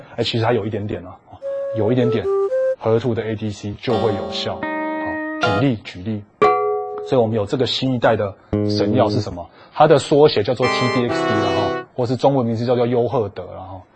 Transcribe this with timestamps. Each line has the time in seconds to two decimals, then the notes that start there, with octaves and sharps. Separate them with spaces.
1.43 C#5
2.01 A4
2.23 G4
2.50 C5
3.90 A2 G3
4.63 D#4
5.43 E3 G#3 B3 D#5 F5
6.42 G#4 B4 F#5
8.53 G#2
10.62 C3 G#3 G4 A4 D5 C6
11.09 C3 E3 F#4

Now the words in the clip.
哎，其实还有一点点啊。有一点点，HER2 的 ADC 就会有效。好，举例举例，所以我们有这个新一代的神药是什么？它的缩写叫做 TDXD 了哈，或是中文名字叫做优赫德了哈。